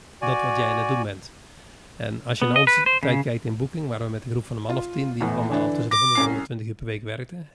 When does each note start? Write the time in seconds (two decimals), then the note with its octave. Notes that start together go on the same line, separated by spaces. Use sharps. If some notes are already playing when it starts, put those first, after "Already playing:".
0.22 F#4 D5 G#5
2.42 B3
2.56 D#5
2.67 B4
2.86 C5
3.03 C#3
4.69 F4
5.20 E2 A2 E3
5.50 D3 E3 D4
5.91 D6 A#6
6.15 C2 C#4 C7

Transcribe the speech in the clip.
dat wat jij aan het doen bent. En als je naar onze tijd kijkt in Booking, waren we met een groep van een man of tien die allemaal tussen de 100 en 120 uur per week werkten